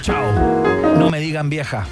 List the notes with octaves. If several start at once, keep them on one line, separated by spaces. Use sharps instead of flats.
G#2 G#4
E3 A#3 F#4
F#2 G#4
D#4
C#3 E3 A#3